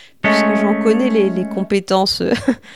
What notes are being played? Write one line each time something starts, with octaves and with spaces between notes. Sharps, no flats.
G#3 A3 C#4